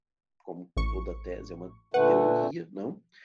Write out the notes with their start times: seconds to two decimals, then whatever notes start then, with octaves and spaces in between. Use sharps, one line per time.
0.77 A1 C#6
1.94 A#2 D3 A3 B4 F#5